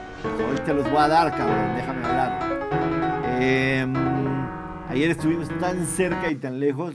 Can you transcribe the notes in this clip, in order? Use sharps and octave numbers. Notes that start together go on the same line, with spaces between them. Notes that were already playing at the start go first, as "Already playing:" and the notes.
Already playing: F#4
D#2 D#3 A3
A3
C4
C#4
D#4
F#4
E4
F#4
E4
G#4
C2 C3 E3 F#4
E4
F#4
E4
C#4
G#4
D#2 C#3 E3 F#4
E4
E4
F#4
G#4
F#4
E2 D#3 E4
F#4
G#3
F#3
E3
F#2 D#3
E3
F#3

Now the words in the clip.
pues hoy te los voy a dar, cabrón, déjame hablar. Eh, ayer estuvimos tan cerca y tan lejos.